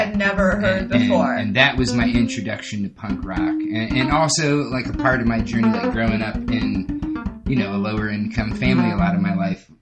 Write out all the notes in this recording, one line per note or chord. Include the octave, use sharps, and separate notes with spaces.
G#3
G3
G3
G#3
A3
A#3
B3
C4
B3
B3
C4
C4
D4
D#4
D4
D#4
D4
C4
C#4
D#4
D4
C4
A#3
A#3
G#3
A3
A#3
B3
A3
G#3
A3
A#3
B3
C4
C#4
D4
D#4
A#3
A3
G#3
G3
A3
A#3
G#3
G3
E3
F3
F3